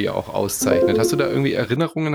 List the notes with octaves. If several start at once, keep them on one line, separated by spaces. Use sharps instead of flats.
C4
C5
F4
A3
F4